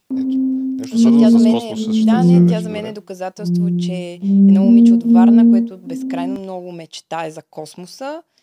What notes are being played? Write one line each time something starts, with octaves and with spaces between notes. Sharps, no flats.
C4
A#3
A3
F3
F3
G3
A#3
A#3
C4